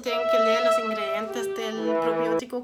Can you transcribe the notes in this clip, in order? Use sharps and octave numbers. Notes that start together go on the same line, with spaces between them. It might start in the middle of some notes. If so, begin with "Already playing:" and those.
E5
G4
E3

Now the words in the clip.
tienen que leer los ingredientes del probiótico